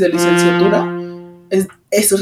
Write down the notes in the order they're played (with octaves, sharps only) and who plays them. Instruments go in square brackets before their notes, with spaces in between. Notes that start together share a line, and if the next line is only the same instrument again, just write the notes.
[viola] F3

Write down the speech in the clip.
de licenciatura, es, es